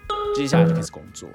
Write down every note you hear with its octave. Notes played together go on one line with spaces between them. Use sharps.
G#4
E3